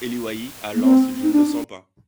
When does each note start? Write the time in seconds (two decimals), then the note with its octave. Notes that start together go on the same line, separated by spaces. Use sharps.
0.75 A#3
0.82 C4
1.22 D#4
1.32 D4